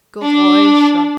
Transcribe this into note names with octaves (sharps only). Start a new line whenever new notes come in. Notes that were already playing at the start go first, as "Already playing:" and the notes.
D4